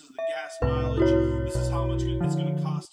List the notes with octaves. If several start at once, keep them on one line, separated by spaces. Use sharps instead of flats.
E5
C2 A2 C3 B4
E4 F#4 C#5
B1 B2
D3 F3